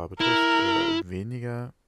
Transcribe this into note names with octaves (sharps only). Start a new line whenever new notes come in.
E4 A#4